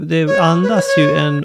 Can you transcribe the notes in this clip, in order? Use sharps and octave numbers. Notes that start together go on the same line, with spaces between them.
C#5
B4
C#5
C#5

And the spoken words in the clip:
det andas ju en